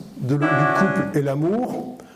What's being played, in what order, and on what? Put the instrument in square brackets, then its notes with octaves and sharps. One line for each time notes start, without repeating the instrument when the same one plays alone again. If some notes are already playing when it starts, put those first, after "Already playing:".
[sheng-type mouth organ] C#4 D4 [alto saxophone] E4 [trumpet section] F#4 D6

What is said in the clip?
du couple est l'amour